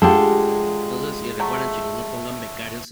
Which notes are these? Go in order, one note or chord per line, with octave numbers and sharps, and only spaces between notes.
D3 G#3 F4 G4 A4
F#3 A3